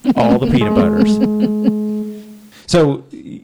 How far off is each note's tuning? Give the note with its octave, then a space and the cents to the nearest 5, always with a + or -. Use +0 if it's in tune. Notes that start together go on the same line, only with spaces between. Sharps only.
G#3 +35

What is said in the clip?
all the peanut butters. So,